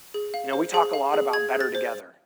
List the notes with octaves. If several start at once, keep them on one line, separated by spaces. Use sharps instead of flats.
G#4
F5
C5
G#4
F5
G#4
G#4 G#6
G#4
A6
C5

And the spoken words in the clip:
You know, we talk a lot about better together.